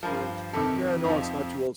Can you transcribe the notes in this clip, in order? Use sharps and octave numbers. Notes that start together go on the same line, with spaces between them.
G2 F3 A#4
F2 C3 D#3 A4
F2 C3 F3 D#4